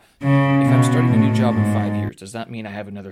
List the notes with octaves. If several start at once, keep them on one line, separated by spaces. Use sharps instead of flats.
C#3
B2
A2
G#2